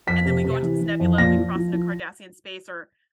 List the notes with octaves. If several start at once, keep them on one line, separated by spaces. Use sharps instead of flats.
F2 B6
C3
C3
E3
E3
F2
A#2 A#6
F3
F3
F3